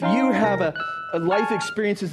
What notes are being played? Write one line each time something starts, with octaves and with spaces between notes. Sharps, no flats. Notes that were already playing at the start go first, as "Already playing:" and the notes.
C#4 D#4 F5 C6
C2 A#4 A#6
E6 F#6
G#5 A5 C#6 F6
F6